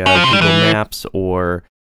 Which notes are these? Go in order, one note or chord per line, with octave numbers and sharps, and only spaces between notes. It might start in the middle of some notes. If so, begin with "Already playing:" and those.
C#4
F3
C3
G3
E3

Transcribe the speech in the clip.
uh, Google Maps or